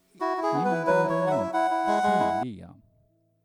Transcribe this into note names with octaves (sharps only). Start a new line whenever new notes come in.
E4 F#4
E4
G#4
B3
B4
E4
F#3 B4
E4
C#5
F#3
F#5
E5
E4
E4 F#5
E4
G#3
G#3
E4